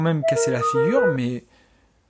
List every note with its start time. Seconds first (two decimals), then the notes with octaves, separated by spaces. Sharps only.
0.23 E5
0.35 A#4
0.61 D#6
0.74 A#4
0.94 B4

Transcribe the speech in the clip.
même cassé la figure, mais